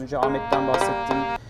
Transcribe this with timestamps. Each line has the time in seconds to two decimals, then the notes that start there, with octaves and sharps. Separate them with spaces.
0.22 G#3 A#3
0.52 G3
0.74 F3
0.81 G3
1.11 G3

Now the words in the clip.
önce Ahmet'ten bahsettim.